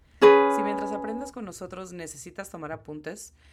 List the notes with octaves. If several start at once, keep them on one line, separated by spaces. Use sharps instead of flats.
C#4 G#4 B4